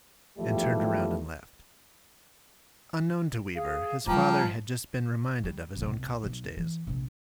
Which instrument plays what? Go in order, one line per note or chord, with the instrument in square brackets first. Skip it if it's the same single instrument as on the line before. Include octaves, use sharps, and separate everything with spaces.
[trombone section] G#1 E2 F3 G3 A3 G4
[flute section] G#4 F5
[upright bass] E3 G3 [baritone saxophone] F3 [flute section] G5 A#5 D6
[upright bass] G3
C2 B2
B1
E3
A#1 C3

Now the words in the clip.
and turned around and left. Unknown to Weaver, his father had just been reminded of his own college days.